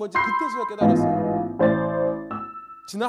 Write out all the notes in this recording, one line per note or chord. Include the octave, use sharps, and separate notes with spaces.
B5 C6 E6 G6 C7
A1 G#2 B3 F4 D#5
A1 C5 D5 A6
E6